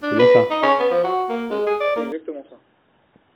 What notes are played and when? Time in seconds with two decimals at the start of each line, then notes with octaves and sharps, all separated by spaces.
0.02 D4
0.19 B4
0.50 D#4
0.62 C#4
0.79 B3
0.91 F3
1.04 F#4
1.29 A#3
1.50 G#3
1.66 G#4
1.80 D5
1.96 A#3